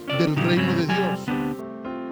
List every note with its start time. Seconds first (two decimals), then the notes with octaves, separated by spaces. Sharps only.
0.08 C#4 D5
0.36 A#2 C#3 F#3 D#4 G4
0.56 G#2 C#3 G3 C4 C#4
0.88 F#3 G3 G#5
1.27 D2 B3 D4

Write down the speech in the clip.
del reino de Dios.